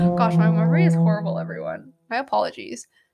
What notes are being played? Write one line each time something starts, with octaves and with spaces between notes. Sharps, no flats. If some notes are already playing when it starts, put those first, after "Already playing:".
Already playing: F3
E3